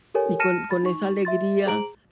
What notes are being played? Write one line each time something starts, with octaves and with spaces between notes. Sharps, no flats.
G4 A4 A#4 C#5 G#5
A5 F6 A#6 C#7 D#7 E7
B5 A6
D#4 C#6
E5 C6 A6
G#4 C5 A#5 D7 F#7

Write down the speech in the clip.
y con, esa alegría